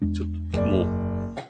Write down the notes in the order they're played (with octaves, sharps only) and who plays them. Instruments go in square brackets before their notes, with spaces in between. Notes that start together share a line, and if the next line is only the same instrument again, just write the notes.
[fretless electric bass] E2 G#3 D4
[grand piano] F#1 D5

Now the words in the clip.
ちょっと、もう、